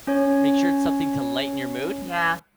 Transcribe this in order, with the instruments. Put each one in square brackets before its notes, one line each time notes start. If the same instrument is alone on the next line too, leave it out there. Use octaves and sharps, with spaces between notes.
[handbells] C#4 C#5 G#6